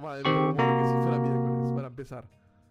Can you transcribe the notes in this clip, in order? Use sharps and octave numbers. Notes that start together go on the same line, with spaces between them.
D#3 C4 G4 C#6
C3 A#3 F#4 A#5